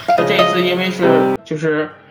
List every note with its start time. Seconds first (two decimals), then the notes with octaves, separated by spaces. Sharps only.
0.08 F5
0.18 C#3 F3 G#3 D#5
0.39 D#5
1.03 C3 G3 C4 D#4